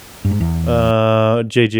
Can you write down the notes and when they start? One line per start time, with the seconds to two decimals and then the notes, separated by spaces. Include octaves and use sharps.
0.25 G2
0.31 G#2
0.40 E2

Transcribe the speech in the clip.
uh, J.J.